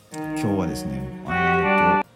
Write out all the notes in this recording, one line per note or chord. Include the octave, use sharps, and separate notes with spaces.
D#3
F#3
F#4 G4
G3 D4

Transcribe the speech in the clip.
今日はですねえっと